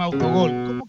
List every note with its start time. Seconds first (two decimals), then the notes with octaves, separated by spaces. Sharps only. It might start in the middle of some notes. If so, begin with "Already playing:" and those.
0.12 C#3
0.20 B2